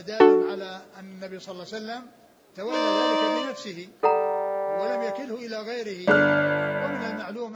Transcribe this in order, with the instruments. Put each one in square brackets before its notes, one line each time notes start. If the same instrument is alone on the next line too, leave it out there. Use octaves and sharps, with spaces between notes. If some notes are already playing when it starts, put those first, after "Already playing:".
[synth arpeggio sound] D4 F#4 A4
[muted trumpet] D#4 [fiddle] C5 D5
[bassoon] G3 [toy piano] A4 F#5 A#5
[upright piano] G1 D3 F6 [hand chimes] D5 F#6